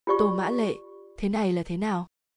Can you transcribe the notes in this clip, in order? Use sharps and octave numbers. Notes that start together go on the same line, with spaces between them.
F4 G4 D5 C#6